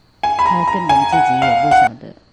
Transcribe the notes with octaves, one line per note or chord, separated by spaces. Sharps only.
G#5
B5
A#5
A#5
G#5
F#5
F5
F#5